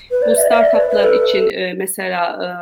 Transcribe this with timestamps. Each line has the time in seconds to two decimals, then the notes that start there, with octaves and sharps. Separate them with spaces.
0.11 B4
0.22 D5
0.36 E5
0.43 D5
0.50 E5
0.62 D5
0.76 B4
0.89 B4
1.03 A4